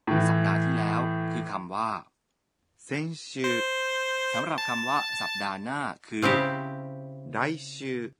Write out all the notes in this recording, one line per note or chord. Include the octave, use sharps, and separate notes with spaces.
A2 E3
C5
A5
C#3 C4 E4 G4